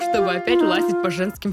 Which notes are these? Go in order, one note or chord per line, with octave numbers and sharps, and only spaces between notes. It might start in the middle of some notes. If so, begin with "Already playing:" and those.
Already playing: F4 F5
G4
F4
D#4
F4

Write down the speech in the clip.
чтобы опять лазить по женским